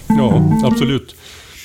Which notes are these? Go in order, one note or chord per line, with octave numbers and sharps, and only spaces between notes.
A3
G2 D#3 F#3 G#3
A3
A#3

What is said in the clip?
Ja, absolut.